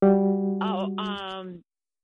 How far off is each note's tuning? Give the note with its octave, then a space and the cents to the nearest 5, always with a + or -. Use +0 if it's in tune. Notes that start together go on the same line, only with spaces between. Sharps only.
G3 +0 F#4 +0